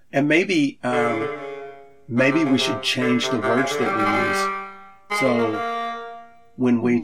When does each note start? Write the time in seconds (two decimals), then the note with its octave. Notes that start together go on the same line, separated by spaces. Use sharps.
0.91 D3
1.05 C#3
1.19 D3
1.33 C#3
2.17 C3
2.31 C3
2.45 C#3
2.58 C3
3.01 D3
3.22 C3
3.43 C3
3.56 C#3
3.70 D3
3.80 F#3
3.85 G3
3.98 G3
4.05 G#3
4.12 G3
5.11 G#3
5.24 A3
5.38 A#3
5.52 A#3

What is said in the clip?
And maybe, um, maybe we should change the words that we use. So when we mm.